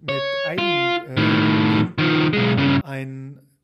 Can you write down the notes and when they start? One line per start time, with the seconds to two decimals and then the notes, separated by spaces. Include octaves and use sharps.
0.09 C#5
0.58 F4
1.17 A2 D#3
1.98 D#3 F3
2.33 B1 G#3
2.57 G2 C#3